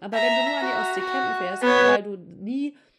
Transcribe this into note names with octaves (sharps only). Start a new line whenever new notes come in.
E5 A#5
F#4
F#4
B3 C#5